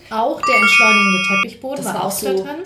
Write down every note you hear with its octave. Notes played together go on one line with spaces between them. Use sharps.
D6
C#7
F6
D#7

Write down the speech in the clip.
Auch der entschleunigende Teppichboden das war, war auch so, da drin.